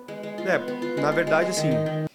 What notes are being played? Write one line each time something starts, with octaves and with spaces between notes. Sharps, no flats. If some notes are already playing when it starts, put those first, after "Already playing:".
Already playing: B3
G#3
G#3
F4
B3
B3
F4
G#3
F4
G#3
G#3
D#3
D#4
D#3